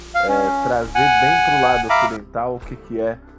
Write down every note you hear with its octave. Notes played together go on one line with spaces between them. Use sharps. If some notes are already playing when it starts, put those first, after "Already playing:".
F5
C#4
F#5 G#5
E5 F5 A#5 B5 D6